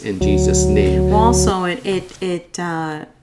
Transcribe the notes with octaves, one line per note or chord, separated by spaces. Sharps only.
D2 F#3